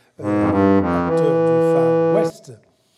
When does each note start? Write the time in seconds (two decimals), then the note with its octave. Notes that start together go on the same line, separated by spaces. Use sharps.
0.20 G#2
0.39 F2
0.49 G2
0.78 F2
1.06 E3